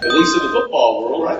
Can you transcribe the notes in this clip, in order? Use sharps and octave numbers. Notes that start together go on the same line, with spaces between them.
G6
D#6
C6